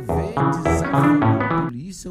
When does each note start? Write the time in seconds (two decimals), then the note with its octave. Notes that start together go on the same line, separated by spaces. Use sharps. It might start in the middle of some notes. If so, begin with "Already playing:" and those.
Already playing: F#4
0.09 E2
0.37 C#3 E3
0.65 E2 E4
0.85 C#4
0.93 C#3 E3
1.04 D4
1.22 A2 C#4
1.41 B3
1.51 E3